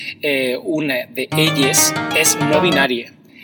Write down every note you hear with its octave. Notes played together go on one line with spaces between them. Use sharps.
D#3
D5
G4
D#4
A#3
G#5
A4
A#3
F#3
E5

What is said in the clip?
eh, una de ellas es no binaria.